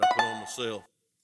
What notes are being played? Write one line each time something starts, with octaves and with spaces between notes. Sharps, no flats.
F#5
B5
A5